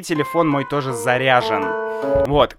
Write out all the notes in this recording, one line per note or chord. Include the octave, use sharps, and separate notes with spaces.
C5
B4
A#3
A3
B4
C#3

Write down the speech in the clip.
телефон мой тоже заряжен, вот,